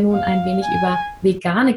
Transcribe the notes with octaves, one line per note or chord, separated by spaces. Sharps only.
F5
G#5